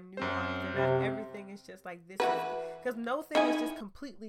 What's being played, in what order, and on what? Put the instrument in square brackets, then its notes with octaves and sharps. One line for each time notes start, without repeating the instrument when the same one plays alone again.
[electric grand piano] F#2 C4 C5
[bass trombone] C3
[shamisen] E3 F#4 B4
D#4 E4 G#5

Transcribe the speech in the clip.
nuanced and not everything is just like this is because no thing is just completely